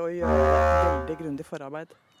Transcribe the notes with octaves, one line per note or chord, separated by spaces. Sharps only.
D#2